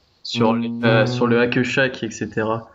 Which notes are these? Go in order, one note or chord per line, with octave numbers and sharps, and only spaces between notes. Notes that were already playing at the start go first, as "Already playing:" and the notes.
A#2
B2